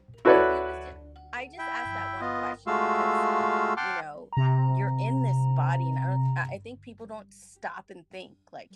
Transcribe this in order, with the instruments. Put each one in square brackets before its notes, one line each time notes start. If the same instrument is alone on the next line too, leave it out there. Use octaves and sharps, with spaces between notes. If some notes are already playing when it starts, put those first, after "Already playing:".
[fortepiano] E4 F#4 A4 B4 C#5 D5
[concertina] E4 E5 G5
B3 F4 D#5
G#3 A3 F4 F#4 F5 E6
F#5 G5 A5 C6 D6 F6
[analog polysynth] C3 A#5